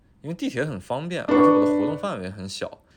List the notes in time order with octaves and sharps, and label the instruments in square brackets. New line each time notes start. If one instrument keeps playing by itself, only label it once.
[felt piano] D4 B4 C#6